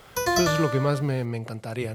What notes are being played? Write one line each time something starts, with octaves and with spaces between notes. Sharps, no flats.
B4
F4
E5
D4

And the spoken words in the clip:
Eso es lo que más me, encantaría.